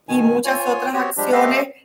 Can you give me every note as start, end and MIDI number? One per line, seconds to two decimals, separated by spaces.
0.09 0.38 47
0.09 0.38 51
0.09 0.38 80
0.45 0.89 65
0.45 0.89 73
0.45 0.89 80
0.93 1.10 59
0.93 1.10 60
0.93 1.10 66
0.93 1.10 67
0.93 1.10 73
1.17 1.31 53
1.17 1.31 55
1.17 1.31 56
1.17 1.31 62
1.17 1.31 67
1.32 1.61 57
1.32 1.61 60
1.32 1.61 67
1.32 1.61 69
1.32 1.61 75
1.32 1.61 77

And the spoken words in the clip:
y muchas otras acciones